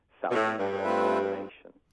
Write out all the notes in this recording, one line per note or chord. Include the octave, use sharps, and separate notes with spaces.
B2
A2
G2
A3 C4 F4 B4 E5